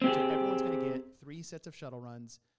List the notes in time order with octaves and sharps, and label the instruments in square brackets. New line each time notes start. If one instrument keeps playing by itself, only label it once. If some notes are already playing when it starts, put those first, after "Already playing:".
[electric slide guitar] C4 G4 G#4